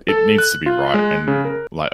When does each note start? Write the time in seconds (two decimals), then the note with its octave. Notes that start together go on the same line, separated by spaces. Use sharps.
0.09 A4
0.38 F#6
0.66 F4
0.94 G#3
1.28 C#3
1.45 A#4